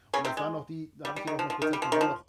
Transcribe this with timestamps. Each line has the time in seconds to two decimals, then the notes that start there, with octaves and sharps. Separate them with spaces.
0.13 C#3 C#4
0.25 C3 C4
0.37 G#3
1.05 G3
1.16 G3
1.27 D#3
1.39 F3
1.50 F3
1.62 D#3
1.73 G3
1.82 F3
1.92 D#3
2.01 F3